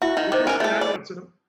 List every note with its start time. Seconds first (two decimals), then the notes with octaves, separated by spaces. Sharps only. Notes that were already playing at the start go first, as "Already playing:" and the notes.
0.02 E4 F#4 E5 B5
0.17 D#3
0.32 D#3 C5 D#5 D6
0.47 C#4 A#4 G#5
0.60 A3 G#4 A4 D#5
0.81 D5